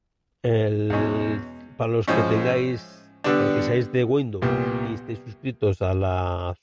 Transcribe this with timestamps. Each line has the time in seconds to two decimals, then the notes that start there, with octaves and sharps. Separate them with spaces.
0.90 E2 B2 G#3 C#4
2.08 A2 F3 G#3 C#4
3.24 D3 G3 B3 D4
4.42 C2 A#2 G3 B3